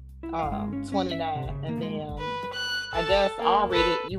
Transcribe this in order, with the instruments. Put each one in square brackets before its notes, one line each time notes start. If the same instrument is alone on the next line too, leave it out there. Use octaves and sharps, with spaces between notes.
[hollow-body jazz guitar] E4
F5
G#3
C#4
C#4
E5
C3
C#3
A#3
G#3
[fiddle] B4
F#6
A4 A5
A#3
A4 B4